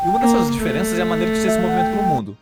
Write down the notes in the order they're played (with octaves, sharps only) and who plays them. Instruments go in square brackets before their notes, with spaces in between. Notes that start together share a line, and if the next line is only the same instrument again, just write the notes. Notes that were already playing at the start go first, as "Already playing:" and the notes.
Already playing: [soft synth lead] G5
[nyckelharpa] A#3
A3
[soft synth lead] E5
F5
F#5
G5